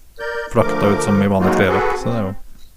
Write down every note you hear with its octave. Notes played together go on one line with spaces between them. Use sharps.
A#4 D5 G6
D3 F3 A3 A#4 D6
F#3 G#3 A#3 D#4 F4 F#4
F#4 G#4 A4 B4
C4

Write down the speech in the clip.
frakta ut som i vanlig treverk, så det er jo